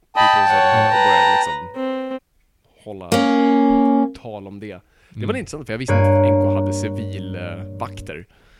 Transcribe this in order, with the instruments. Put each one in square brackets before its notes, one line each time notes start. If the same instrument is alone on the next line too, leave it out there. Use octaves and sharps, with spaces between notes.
[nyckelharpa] D#5 B5 [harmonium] G5 A5
[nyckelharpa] C#5 F#5
B4 A#5
C4
[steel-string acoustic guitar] A#3 C#4
[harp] G2 A#3 C#5 F#6 D7 D#7